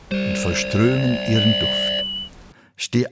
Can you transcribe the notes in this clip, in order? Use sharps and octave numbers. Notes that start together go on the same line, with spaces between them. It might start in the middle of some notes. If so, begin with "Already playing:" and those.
G3 C5 D5
F#7